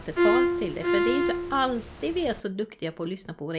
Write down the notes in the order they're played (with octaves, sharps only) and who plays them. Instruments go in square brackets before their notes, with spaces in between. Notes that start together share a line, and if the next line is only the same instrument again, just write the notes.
[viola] F4
F4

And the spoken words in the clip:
till tals till dig. För det är ju inte alltid vi är så duktiga på att lyssna på våra